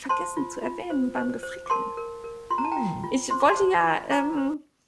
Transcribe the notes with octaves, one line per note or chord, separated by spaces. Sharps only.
C5 A5 C6
F4
F4
C5
C5
C5
D6
A#4 A5 C6
A#4
A#4
F4 C6
A#5
A5
F4 G5 A#5
F4
C5 C6
D6
A5 C6
C5
F4
C5 A#5 D6
C5